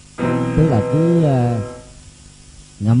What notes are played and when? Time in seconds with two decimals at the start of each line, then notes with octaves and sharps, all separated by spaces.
0.18 B2 E3 F#3 C4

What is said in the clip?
tức là cứ à, ngậm